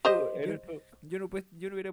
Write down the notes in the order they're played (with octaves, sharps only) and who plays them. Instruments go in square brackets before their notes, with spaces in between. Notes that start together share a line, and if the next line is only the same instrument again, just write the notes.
[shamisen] G4 C5 D#5